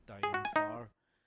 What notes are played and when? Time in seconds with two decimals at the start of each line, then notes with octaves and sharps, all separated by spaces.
0.23 G#4
0.34 F#4
0.45 G#5
0.56 D#4